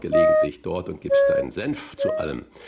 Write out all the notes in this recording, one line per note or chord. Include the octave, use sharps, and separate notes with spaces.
D#5
C#5
C#5
D#5